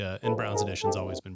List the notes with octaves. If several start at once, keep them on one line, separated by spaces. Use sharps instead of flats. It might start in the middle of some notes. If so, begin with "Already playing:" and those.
D#2 C#3 F3 G#3 A4 B4
G#4 A#4
D2 C3 D#3 G4 A4